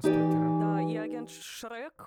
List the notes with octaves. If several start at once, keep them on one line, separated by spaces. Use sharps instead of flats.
E3 D#4 G4 D5